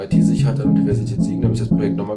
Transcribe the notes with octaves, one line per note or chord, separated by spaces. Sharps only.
E3 G#3 C#4
C#3
E3 G#3 C#4
A#2
F3 A3 C#4
A#2
F3 A3 C#4